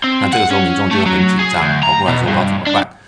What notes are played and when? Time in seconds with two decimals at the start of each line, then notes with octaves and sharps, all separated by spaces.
0.04 C4
0.33 F#5
0.51 C#4
0.91 A3
1.06 F#3
1.39 G#4
1.62 D2
1.83 A#5
2.08 B2
2.27 G2
2.67 D4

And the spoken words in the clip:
那这个时候民众就会很紧张，跑过来说我要怎么办？